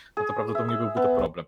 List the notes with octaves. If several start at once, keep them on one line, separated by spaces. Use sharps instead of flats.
G#4
E5
E6
B3